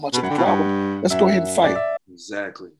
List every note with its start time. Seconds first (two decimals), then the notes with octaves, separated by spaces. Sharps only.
0.14 B2 B5
0.22 F#2 F#5
0.30 D3 G5
0.38 B2
0.46 G2 F#5
1.10 F#2 E5
1.64 F#2 D5
1.76 E5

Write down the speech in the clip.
much of a problem, let's go ahead and fight. Exactly.